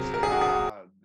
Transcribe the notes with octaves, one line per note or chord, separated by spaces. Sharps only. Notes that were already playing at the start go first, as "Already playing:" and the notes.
Already playing: C3 F#3 G#4 A#4
A#4
G#4
F#4
G#4